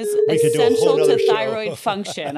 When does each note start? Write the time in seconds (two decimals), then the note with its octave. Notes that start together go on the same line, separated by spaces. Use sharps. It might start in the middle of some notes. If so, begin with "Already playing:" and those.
0.04 G#4
0.16 A4
0.28 A#4
0.61 A4
0.93 G4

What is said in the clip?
is essential to thyroid function.